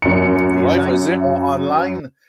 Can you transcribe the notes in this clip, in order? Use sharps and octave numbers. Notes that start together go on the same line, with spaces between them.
F#2 C#7